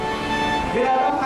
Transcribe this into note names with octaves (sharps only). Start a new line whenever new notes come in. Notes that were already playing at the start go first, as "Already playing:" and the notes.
Already playing: A3 D4 F#4 A4
A5
C4 F4 A4